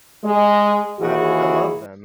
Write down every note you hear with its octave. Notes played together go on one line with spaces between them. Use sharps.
G#3
D#2 E3 F#4 G#4